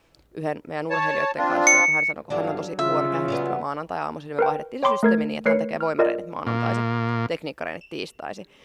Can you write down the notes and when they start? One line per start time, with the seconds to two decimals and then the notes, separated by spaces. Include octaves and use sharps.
0.90 C#5 A5
1.37 C4 D4 F4
1.67 C#7
2.30 G1 A2 F#3 G3 D4 F5
2.79 C#3 F4 E5
3.28 F#3 G3 B3
4.39 A#4 B4 G5
4.83 C#5 G5 B5 C6 D6
5.03 A3 A#4 G#6
5.46 A3 A#4 B4 C#5 C7 C#7
5.81 F6
5.99 F4 A#4 D5 D#5
6.47 A#2